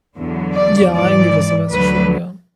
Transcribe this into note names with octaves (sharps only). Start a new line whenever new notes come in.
E2 D3 F#3
D5
G#2 E3 D5
D2 D3 F#3 B4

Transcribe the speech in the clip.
Ja, in gewisser Weise schon, ja.